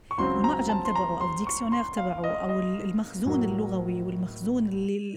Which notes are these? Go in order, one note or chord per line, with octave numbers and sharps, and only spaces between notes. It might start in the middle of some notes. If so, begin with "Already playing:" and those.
C#6
C#2 C#3 F#3 C4 C6
A#5
A5
C6
A#5
C6
C#6
C6
F5
D#5
D#5
A2 F#3 A#3